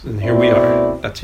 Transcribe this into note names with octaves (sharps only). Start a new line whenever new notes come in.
B2 A3 C4 E4 D5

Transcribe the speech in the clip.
and here we are. That's